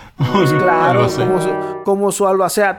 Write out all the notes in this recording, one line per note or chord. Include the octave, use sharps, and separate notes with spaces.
F#3 B3 D#4 F#4
F#2 D#3 G3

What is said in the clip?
Claro, como su, como su albacea.